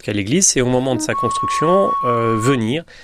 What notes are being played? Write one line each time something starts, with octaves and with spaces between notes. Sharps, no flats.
D#4
C#6